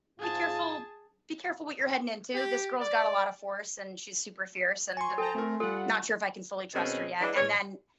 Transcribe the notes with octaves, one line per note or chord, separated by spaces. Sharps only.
G#2 F4 G#4 A5
G4
D5
G#5 C6 C#6
A4 C5 G5 A5 A#5
A3 C4 A#4
G3 F4 A4 F#5
B2 D#3 G#3 C4 C#4
E3 F#3 G#3 D4
E2 C#4 C#5